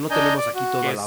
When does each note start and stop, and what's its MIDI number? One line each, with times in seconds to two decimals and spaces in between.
0.11 0.34 62
0.11 0.34 75
0.11 0.34 80
0.11 0.34 82
0.11 0.34 91
0.37 0.51 74
0.55 0.89 66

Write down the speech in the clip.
no tenemos aquí toda la